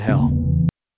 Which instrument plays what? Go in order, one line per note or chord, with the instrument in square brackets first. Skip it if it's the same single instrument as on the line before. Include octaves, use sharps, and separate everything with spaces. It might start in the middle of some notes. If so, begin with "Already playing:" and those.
[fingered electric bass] C#3 B3
A#3
E2 B3
C#3 E3